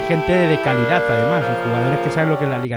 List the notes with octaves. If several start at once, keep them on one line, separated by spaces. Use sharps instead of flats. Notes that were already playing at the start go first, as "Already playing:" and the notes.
Already playing: A3 E4 G4
G3 A#3 D4
C#3 F3 A#3
D3 G3 C#4